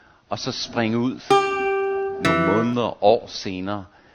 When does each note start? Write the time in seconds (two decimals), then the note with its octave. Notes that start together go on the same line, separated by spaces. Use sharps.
1.30 G4
2.25 E3